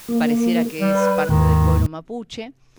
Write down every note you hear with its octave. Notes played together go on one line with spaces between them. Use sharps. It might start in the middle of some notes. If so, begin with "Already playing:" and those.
A#3
G3
B4
D#2 G#2 D#3